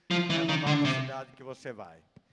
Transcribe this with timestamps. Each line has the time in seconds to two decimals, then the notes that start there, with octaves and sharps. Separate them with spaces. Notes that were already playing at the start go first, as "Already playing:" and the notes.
0.11 F3
0.30 E3
0.49 D#3
0.66 D3
0.85 C3